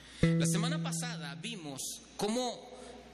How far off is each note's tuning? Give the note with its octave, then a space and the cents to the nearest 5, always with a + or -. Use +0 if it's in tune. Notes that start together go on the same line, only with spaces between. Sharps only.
E3 +5